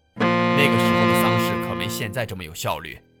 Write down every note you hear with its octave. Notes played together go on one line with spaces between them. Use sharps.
A#2 F3